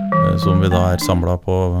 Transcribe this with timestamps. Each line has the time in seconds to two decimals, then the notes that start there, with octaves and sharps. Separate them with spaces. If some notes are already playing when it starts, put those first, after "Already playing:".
Already playing: G3
0.12 E3
0.42 E3
0.71 A3
1.01 D4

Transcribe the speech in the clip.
Uh, som vi da er samla på